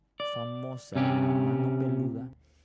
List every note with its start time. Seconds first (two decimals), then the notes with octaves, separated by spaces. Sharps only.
0.20 D5
0.95 C3 C#4 G4